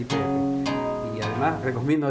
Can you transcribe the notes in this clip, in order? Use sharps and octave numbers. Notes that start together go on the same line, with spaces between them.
C#3 F#3 C#4
B2 G#3 D#4
G#2 F3 B3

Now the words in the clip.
IPF. Y además recomiendo